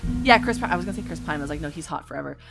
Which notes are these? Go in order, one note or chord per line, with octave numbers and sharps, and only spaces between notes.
A1 B3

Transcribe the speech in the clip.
yeah, Chris Pratt. I was gonna say Chris Pine. I was like, no, he's hot forever.